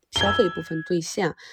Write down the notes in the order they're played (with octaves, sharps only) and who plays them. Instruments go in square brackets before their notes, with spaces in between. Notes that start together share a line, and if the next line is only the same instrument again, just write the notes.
[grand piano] G7
G#6
E6